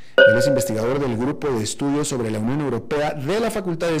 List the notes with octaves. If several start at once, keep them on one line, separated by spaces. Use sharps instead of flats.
C5 C#5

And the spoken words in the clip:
Él es investigador del Grupo de Estudios sobre la Unión Europea de la Facultad de